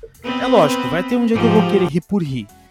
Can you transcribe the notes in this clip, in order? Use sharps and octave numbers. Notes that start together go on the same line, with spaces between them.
B3 C4 B4
G#2 F3 G4